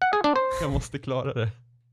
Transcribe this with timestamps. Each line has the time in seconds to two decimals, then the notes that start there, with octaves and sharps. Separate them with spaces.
0.02 F#5
0.13 G#4
0.24 D4
0.36 C5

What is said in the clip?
jag måste klara det.